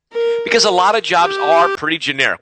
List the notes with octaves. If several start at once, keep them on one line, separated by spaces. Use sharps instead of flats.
A#4
G4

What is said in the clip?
because a lot of jobs are pretty generic.